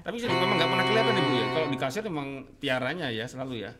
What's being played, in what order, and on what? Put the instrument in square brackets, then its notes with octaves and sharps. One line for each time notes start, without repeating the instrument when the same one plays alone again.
[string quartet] C3 F#4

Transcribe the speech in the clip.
Tapi sih memang nggak pernah kelihatan ibu ya. Kalau di kasir memang tiaranya ya selalu ya.